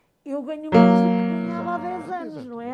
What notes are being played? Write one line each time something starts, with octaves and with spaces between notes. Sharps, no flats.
F#3 A#3